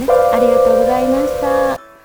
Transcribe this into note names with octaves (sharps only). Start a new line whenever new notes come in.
B4 C5 D5 F5 D6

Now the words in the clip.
ね、ありがとうございました。